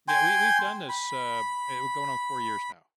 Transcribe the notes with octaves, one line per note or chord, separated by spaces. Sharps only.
G5 G#5 C6
B5